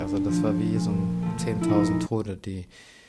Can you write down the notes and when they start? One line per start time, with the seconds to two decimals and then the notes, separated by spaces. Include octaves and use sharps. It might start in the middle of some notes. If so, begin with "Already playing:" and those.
Already playing: A#2 D4
0.28 F3 A3
0.76 A#2
1.22 F3 A3
1.61 E4
1.68 A#2 D#4